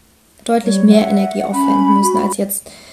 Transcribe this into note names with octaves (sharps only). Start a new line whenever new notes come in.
G3 C#5
E5 F#5
C#4 B5
F#4